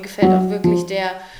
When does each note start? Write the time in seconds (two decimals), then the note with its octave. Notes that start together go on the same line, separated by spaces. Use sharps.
0.22 F#3
0.64 F3